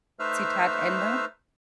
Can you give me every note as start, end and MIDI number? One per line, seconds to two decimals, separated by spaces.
0.19 1.25 57
0.19 1.25 63
0.19 1.25 71
0.19 1.25 72
0.19 1.25 76
0.19 1.25 89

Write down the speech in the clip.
Zitat Ende,